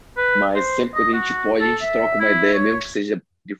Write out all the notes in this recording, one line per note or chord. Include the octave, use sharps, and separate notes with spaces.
B4
C5
D#5
F#4
A4
E5
E4
C#5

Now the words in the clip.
mas sempre que a gente pode, a gente troca uma ideia, mesmo que seja de